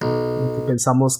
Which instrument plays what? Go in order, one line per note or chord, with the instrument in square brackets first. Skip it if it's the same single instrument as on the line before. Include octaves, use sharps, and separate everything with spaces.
[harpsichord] B1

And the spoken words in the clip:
Lo que pensamos